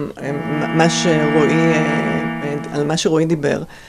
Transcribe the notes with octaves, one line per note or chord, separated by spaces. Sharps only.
E3 A#3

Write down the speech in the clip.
מה שרועי, על מה שרועי דיבר,